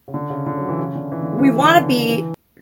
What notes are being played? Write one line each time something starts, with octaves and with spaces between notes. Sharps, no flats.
C#3
D3
C#3
D3
F#3
E3
C#3
D3
E3
D3
G#3
D3
E3
D3
C#3
D3
E3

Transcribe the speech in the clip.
we want to be,